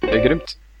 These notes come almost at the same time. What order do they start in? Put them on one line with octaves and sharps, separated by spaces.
F#4 C5 D5